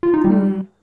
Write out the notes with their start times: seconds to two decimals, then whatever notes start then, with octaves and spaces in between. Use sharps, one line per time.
0.03 F4
0.14 D#4
0.24 G3